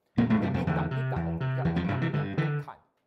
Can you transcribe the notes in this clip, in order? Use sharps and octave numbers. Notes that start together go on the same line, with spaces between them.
E2 A#2 A#3
A2 A3
G2 C3 G3
F2 F3
E2 D3
C3
E2
C3
E2 E3
F2 F3
G2 C3 G3
E3
G2 D3
D3 E3